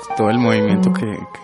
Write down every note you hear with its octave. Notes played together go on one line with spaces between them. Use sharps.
G5
B4
F#3